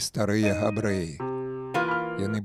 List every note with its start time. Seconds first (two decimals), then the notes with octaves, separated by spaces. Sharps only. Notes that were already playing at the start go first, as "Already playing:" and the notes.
0.43 D#4 D#7
1.20 C3
1.74 E3 A#3 F4 B4
1.89 B5 F6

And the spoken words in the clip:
старыя габрэі. Яны